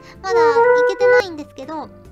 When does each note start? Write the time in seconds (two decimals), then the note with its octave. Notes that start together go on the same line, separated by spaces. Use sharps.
0.29 A#4
0.54 A#4
0.64 B4
0.99 B4